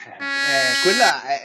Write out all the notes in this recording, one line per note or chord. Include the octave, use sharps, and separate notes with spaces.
C#4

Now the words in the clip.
Eh, quella è...